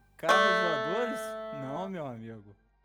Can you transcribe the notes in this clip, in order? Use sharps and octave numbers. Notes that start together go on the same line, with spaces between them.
A3 D5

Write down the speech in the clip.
Carros voadores? Não, meu amigo.